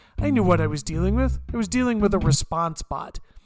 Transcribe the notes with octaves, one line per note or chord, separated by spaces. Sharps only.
G#2
C2
E2
G#3
C#3 E3